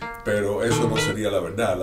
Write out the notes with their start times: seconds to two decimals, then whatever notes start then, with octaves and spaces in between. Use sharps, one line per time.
0.01 A#3
0.71 B2 D#3 A4
0.96 A#4 B4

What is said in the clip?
pero eso no sería la verdad.